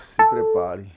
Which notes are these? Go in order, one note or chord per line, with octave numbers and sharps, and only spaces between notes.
A4